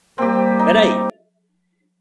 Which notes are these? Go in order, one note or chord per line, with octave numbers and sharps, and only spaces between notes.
G3 A#3 C4 G4
D#4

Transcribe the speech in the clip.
Peraí.